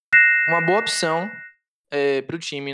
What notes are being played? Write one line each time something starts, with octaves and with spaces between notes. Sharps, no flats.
F#6 A#6 C7 E7